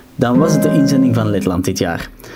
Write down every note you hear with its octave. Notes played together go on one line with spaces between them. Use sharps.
E3 F#3 G#3 C5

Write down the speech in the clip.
dan was het de inzending van Letland dit jaar.